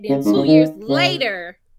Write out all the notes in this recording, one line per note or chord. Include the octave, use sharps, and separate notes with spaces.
C#3
G#2
C#3
D#3
C#3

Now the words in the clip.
Then two years later,